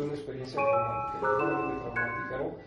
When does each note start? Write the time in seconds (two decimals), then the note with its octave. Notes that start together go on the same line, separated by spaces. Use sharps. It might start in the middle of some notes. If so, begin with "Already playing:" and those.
0.57 C#5 G#5 C#6 D7 D#7
0.73 G#5 E6
1.22 G#4 C5 A#5 D6 E6 F#6
1.39 E4 D5 F#5 C6 E7
1.96 C6 F#6 G#6 C#7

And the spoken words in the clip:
de una experiencia traumática, profundamente traumática.